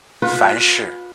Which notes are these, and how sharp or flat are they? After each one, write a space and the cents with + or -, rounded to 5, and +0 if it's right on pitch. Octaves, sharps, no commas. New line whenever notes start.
F4 +35 B4 +0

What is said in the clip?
凡事